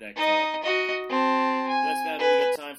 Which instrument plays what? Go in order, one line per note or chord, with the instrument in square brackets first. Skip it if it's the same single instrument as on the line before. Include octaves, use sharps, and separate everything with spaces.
[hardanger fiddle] D#4 D#5
F#4 D#5
C4 A5
G#5
B4 G#5